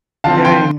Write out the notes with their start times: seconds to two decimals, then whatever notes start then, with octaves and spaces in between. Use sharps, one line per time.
0.24 D3 F3 C4 F5 A5
0.45 G5 C6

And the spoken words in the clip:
game